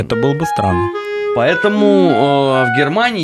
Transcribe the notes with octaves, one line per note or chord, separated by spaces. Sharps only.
A#4
G#5
F4
G#4
B4
C#4
F5
F#5